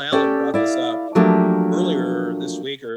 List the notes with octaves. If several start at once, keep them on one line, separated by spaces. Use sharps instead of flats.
C#4 G4 A4 D5 G5
E4 D5 F5
F3 F#3 A3 A#3 D4 G4